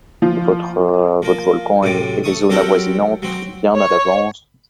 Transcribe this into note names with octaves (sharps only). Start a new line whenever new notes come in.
F3
F3 A#3
F#2 A2 C3 D6
A3 C#6 D#6
F#3 C4 G4 A4 A#4 F#5
F#3 C4
C#5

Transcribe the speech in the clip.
votre euh, votre volcan et, les zones avoisinantes bien à l'avance.